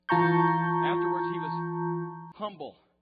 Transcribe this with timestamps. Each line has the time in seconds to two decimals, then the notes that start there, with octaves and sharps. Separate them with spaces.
0.09 E3 F4 A5 A#5 C#6 G6